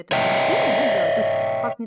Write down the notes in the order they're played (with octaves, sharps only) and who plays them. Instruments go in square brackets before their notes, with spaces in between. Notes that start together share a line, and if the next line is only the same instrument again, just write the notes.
[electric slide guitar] C#5 D#5 E5 G5